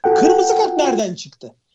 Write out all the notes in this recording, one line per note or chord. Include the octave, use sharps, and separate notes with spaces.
F4 F#4 A4 F#5 G5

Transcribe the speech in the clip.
Kırmızı kart nereden çıktı?